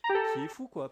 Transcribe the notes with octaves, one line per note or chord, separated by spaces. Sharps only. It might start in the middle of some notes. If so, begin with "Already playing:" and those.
A#5
G4
A4